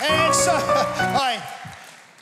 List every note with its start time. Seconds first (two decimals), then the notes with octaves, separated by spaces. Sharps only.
0.09 B1 B2 F#3 C#6
0.18 D6
0.27 C#5 C#6
0.39 C#5 C#6
0.69 D5 D6
0.99 B2 F#3 F#5 F#6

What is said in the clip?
And so I